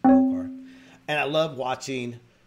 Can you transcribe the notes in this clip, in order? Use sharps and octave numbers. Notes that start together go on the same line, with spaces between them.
C4 C#5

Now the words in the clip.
Mokar, and I love watching,